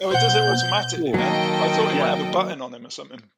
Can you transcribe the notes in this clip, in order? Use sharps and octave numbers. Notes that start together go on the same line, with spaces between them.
B2 C5 F#5 G6
D#3 F#3 A#3 A4 D#5 G5